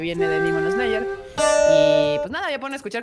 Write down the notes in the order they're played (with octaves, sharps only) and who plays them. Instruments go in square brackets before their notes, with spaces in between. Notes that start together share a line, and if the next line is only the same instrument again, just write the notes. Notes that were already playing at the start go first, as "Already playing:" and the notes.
[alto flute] G4
[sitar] D4 [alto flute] D#5